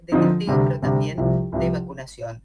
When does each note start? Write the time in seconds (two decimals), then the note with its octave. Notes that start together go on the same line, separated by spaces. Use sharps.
0.12 D3 F3 C4 D#4
0.47 D2 C3 G3
0.82 D2 C3 G3
1.17 C2 C3 F3
1.52 C2 C3 F3